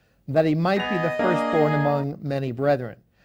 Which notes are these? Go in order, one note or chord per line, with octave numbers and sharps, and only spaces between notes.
B3 G#4 D#5 A#6 F7
A#3 D4 G#4